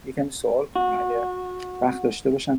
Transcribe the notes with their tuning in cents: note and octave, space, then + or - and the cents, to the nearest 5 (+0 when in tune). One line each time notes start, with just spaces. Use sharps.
F#4 -25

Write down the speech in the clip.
یکمی سوال کنیم. اگر وقت داشته باشن